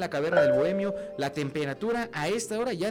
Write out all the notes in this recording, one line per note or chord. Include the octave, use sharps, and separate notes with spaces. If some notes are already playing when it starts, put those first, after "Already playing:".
C5 D5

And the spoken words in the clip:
la Caverna del Bohemio. La temperatura a esta hora ya